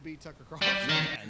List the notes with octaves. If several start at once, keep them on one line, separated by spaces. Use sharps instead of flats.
G3
D#3